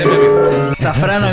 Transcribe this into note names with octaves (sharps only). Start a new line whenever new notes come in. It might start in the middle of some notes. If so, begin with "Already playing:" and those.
D3 G#4
B4
C#3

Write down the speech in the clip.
ya, mi amigo. Zafrana,